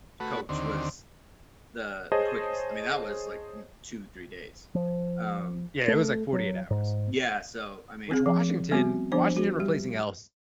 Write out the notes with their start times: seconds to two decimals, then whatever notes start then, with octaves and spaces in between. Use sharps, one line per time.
0.20 A3 F#4 B4
0.49 D#2 D3 C4
2.12 G#4 C5 C#5 D#5 A5
4.75 F3
5.88 A3
6.33 F#3
6.70 G#2
8.11 C4 G#4
8.26 F3
8.71 G3 B3 C4 F#4
9.12 F3 B3 D4 C5
9.37 F#4
9.60 G3 G4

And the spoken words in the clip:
coach was the the quickest. I mean that was like two three days. Um, yeah, it was like 48 hours. yeah. So I mean Which Washington, Washington replacing Elston